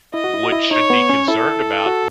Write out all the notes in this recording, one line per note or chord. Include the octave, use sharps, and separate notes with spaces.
E4 D#5
F#4
E4
F#4
E4
D#4 C#5
B3
C#4
E4 A4
F#4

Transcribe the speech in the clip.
would should be concerned about,